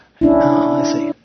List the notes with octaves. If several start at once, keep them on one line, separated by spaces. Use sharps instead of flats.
C#4 D4 E4